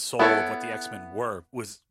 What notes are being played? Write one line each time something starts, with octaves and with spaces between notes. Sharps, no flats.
B3 E4 A4 C#5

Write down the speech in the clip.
soul of what the X Men were was